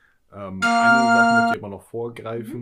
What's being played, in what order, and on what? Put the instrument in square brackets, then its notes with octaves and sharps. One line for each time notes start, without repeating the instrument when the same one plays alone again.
[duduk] A#3 [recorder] F6